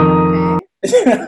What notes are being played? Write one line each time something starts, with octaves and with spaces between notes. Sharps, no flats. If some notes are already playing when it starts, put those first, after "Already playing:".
Already playing: F2 D#3 A#5 D#6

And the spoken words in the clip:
Okay.